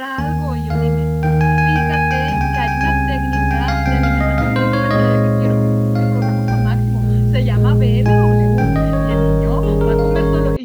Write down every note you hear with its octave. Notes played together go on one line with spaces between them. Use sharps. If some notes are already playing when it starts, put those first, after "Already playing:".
D#2 D#3 A#3 G#5
D#2 D#3 A#3 F5
D#2 D#3 A#3 G5
G#5
G#5
D#2 D#3 A#3 G5
G#5
G5
C#2 C#3 G3 C4 G#5
G5
G#5
G5
C#2 C#3 G3 C4 G#5
C#2 C#3 G3 C4 G#5
G5
F5
C#2 C#3 G3 C4 G5
F5
D#5
A#2 G#3 C4 D#4 F5
C5
C#5
A#2 G#3 C4 D#4 D#5
A#2 G#3 C4 D#4
A#2 G#3 C4 D#4 F5
G5
A#1 A#2 G#3 G5
A#1 A#2 G#3
A#1 A#2 G#3
A#1 A#2 G#3 G#5
G#1 G#2 D#3 G3 C#4 G5
D#5
C#5
G#1 G#2 D#3 G3 C#4 A#4
G#1 G#2 D#3 G3 C#4 G#4
A#4
F5
G#1 G#2 D#3 G3 C#4 C#5